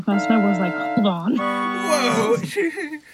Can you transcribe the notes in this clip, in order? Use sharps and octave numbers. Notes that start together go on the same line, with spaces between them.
D3 D#4 E5 F5
G3 B3 C#6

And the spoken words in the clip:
fast, and I was like, hold on. Whoa.